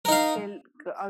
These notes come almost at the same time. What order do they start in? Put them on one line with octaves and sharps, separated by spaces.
A#4 D#4 F5